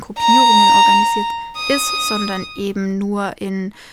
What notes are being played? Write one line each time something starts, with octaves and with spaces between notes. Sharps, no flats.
A#5
D#6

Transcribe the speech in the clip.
Gruppierungen organisiert ist, sondern eben nur in